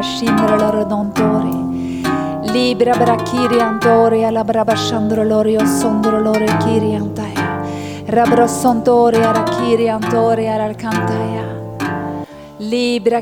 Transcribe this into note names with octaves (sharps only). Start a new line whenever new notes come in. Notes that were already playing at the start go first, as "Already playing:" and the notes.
Already playing: C3 F4
F#2 D#3 F4
E4
D#4
E4
F2 C3 E3
F#2 D#3 F#4
F#4
A2 E3 F4
F#4
F4
G#4
G4
F#4
G4
A#2 F3 G4
G#2 D#3
F#2 C#3 F3
E4
G#4
A#4
G#2 E3 A4
G2 D3 F3 A#4
F#2 D3 F3
A#2 F3
D#4
E4
F4
F#4
A#2 F3 F#4
A2 F3
G2 D3 F3